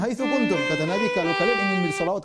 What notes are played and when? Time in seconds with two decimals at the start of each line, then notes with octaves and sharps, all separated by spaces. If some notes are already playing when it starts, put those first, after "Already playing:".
0.19 D4
0.54 C5
0.89 B4
1.25 G4